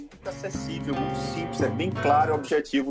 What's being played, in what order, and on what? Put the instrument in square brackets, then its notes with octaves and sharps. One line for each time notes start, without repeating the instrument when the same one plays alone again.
[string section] A#2 C#3
[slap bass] D2 G#3 C4
[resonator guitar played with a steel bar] F3 G4
[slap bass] G2 B2 D4
[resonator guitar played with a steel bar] F#3 A3 B4